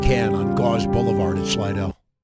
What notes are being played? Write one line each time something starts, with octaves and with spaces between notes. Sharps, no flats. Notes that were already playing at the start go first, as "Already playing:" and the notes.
Already playing: E2 C#3 G3 G4
F4
G4
A4